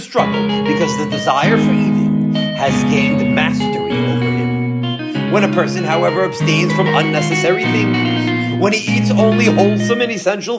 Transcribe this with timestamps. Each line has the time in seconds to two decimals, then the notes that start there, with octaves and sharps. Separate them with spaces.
0.18 F2 C#3 G#3 C#4 B4
0.34 A#4
0.49 G#4
0.66 A#4
0.81 B4
1.12 D#5
1.42 D#2 D#3 G#3 B3 D#4
2.35 D#5
2.66 F2 C#3 G#3 B3
2.97 C#5
3.60 G#4
3.90 B2 A#3 C#4
4.22 F#4
4.83 F4
4.99 D#4
5.15 C#2 C#3 G#3 C#4 F#4
5.28 F4
5.40 D#4
5.53 F4
5.78 F#4
5.92 G#4
6.08 A#4
6.40 D#2 D#3 G#3 C#4
6.70 B4
6.86 A#4
7.01 F#4
7.17 F4
7.32 F#4
7.63 A#2 F3 B3 D#4
7.94 F#4
8.05 F4
8.16 D#4
8.27 F4
8.87 A#2 G#3 C#4
9.19 F#4
9.32 F4
9.45 D#4
9.59 F4
9.80 D#5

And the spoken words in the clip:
struggle because the desire for eating has gained mastery over him. When a person, however, abstains from unnecessary things, when he eats only wholesome and essential